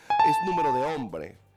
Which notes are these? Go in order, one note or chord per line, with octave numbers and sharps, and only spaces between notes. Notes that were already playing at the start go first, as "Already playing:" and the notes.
G#5
A5